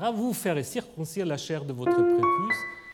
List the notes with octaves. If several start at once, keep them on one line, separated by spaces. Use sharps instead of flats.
F4
C#6
B6